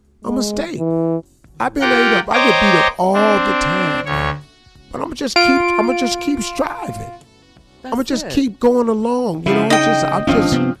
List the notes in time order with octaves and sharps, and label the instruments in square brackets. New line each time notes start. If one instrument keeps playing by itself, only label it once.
[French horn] G#3
E3
[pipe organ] F4 G4 A#4 F#5 G5
C5 C#5 D#5 G5 A#5 D6
C4 D4
D2 C#5
[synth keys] F4 D7
[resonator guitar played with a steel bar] F#2 F3 E4 [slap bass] C#3
[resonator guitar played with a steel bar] D#4 [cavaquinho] D#5 G5
[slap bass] G#1 C4 C#4 [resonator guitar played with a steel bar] G2 F3
[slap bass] C3 B3 C4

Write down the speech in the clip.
A mistake. I've been ate up. I get beat up all the time, man. But I'm just keep. I'm gonna just keep striving. I'm gonna just it. keep going along. You know, it's just I'm just